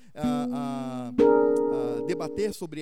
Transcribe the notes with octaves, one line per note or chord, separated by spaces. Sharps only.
B3
C4 D4 G#4 A#4